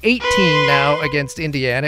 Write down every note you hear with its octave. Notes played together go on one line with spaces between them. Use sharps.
B4 C6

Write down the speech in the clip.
18 now against Indiana.